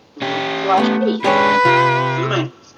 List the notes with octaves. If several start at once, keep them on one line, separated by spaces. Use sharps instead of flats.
C#4 G4
A3 B3
G#3 C#4 D4 G4 G#4 B4 C#5
C3 F4 G4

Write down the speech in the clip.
Uhum. Eu acho que é isso. Tudo bem.